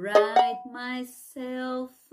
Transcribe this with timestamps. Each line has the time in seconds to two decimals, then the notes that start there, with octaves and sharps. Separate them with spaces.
0.15 G#4 D5 D#5
0.36 F#5 B5